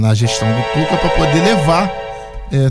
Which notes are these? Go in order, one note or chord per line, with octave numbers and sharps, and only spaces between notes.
A4 B4 C#5 E5 G5 A#5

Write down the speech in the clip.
na gestão do Tuca para poder levar, é,